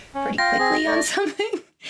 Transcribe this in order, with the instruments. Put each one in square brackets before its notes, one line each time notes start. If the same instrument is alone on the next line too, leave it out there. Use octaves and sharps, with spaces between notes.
[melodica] C#4
[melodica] F4 F5 G5 [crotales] A#6
[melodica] C4 G#4
A3 D5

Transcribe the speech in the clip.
pretty quickly on something.